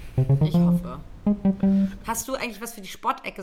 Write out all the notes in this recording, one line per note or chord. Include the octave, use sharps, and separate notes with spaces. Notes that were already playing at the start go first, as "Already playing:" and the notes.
C3
C#3
D#3
F3
G#3
G3
G3